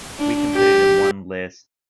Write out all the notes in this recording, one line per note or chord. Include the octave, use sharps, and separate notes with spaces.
D4
G4